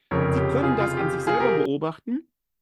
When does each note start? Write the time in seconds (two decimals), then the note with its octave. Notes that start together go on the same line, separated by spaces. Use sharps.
0.11 F1 F2 C#3 A#4 C#5
0.37 G4
0.62 F4 G#4
0.80 F4
0.97 G4
1.27 F4 G#4
1.40 G4 A#4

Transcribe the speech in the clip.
Sie können das an sich selber beobachten,